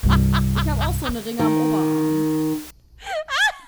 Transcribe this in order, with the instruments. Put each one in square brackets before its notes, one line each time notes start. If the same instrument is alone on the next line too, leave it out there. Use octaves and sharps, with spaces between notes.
[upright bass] C2 G2
D3
[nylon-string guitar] D#3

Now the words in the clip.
ich habe auch so eine Ringe am Oberarm.